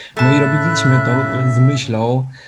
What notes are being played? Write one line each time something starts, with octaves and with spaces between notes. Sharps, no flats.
A2 C#3 A3 E5 A5 B5 F#6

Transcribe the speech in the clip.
No i robiliśmy to z myślą